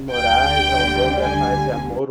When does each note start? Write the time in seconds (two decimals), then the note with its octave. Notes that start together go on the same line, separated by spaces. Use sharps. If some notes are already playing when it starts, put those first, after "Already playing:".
0.12 D2 D3 G3 G5
1.21 G#5